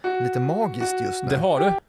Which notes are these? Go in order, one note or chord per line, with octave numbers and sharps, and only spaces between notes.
F#4
F#4
G4